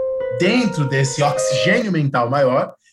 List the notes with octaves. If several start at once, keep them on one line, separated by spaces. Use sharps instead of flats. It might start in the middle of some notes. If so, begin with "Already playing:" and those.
Already playing: A4 C5
B4
A#4
B4
C5
D#5
D5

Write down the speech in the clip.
dentro desse oxigênio mental maior,